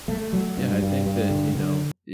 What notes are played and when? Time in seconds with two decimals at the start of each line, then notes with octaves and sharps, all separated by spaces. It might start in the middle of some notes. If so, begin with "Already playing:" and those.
0.08 A3
0.33 F#3
0.57 G2
0.82 G2
1.06 G2
1.30 D3
1.55 D3